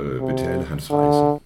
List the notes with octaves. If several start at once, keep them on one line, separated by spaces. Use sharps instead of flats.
C3
D3